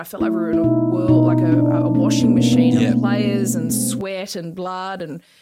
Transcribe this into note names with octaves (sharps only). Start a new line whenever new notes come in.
A3 E4
E4
B2 D#4
B2 D#4
B2 D4
A3 C#4
B3
A#3
B2
B3
A3
A3
G#3 C4